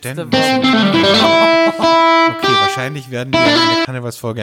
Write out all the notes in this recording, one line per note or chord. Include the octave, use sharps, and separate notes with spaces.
C4
C4
A3
G3
E3
G3
A3
E4
E4
G4
E4
D4
E4